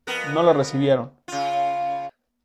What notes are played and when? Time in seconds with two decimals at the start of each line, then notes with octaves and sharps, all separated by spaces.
0.07 F2 B3 A#4
1.28 C#3 F4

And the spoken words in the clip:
no lo recibieron.